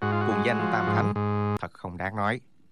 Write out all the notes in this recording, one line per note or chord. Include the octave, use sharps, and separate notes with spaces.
G#2 F#4
F4
F#4
G#3
F3
G#2
G#2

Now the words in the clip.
cuồng danh tam thánh thật không đáng nói.